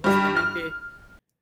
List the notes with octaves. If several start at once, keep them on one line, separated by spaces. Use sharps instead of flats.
G2 G3
F6